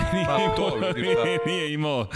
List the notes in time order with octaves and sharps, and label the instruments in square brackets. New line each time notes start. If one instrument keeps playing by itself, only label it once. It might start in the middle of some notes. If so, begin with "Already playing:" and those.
Already playing: [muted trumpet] E4
[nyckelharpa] A4
[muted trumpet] F4 [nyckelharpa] A#4